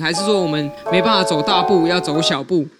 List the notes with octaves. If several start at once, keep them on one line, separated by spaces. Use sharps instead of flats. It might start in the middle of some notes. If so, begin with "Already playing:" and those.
D5 G#5
A3 C#5
F#4 C5 G5 D#6
D#5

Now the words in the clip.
还是说我们没办法走大步，要走小步？